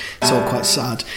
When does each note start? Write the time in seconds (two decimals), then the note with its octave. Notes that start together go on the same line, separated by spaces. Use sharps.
0.22 B2 G3 G#3 E5 A5